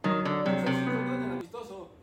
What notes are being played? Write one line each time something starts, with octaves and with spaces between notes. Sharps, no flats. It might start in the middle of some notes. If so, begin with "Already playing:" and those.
D#3 F#3
D3
C3 F#3
C3
B3